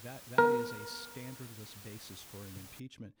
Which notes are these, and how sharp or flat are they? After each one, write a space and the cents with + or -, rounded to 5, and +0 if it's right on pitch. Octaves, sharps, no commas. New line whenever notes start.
B3 -15 A#4 +15